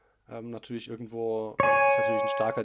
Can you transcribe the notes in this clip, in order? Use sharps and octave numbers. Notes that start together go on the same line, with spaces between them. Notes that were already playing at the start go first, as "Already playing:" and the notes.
C#5 G#5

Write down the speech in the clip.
ähm, natürlich irgendwo ist natürlich ein starker